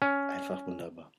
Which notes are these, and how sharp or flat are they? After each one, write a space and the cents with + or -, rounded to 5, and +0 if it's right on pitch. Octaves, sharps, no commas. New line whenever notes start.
C#4 +10